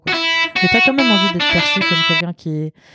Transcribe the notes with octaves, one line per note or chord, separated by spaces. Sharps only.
F#4
E4
F#4
E4
D4
E4
D4
E4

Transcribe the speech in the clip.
quoi. Mais tu as quand même envie d'être perçu comme quelqu'un qui est...